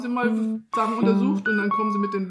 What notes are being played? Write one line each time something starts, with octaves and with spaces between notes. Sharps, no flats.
A3
C#6
G3
F#6
C#6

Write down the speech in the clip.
sie mal Sachen untersucht und dann kommen sie mit den